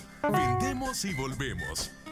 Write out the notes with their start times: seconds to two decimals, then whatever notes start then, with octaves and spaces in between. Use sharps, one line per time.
0.24 D4
0.29 G#3
0.34 F#4